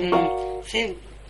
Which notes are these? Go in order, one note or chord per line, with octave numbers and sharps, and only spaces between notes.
F#4 A#4 D5 D#5 F5 F#5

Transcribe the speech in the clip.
C'est,